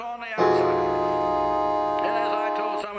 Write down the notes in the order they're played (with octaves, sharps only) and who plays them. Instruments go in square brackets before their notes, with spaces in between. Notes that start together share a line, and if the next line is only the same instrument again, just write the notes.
[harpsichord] F2 B2 G#3 [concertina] D#4 F4 G#4